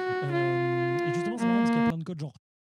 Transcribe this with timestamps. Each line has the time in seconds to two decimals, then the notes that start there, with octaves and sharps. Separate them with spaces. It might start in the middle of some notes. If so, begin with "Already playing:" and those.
Already playing: F#4
0.32 F4
1.38 A#3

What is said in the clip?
Et justement c'est marrant parce qu'il y a plein de codes genre